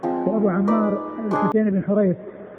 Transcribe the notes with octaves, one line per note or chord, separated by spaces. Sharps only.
F3 G#3 C4
D#4 B4 D5
G#3 D4 G#4